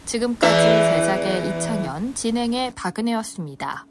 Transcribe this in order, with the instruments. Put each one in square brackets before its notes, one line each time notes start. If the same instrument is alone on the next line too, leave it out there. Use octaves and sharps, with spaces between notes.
[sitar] E2 E3 E5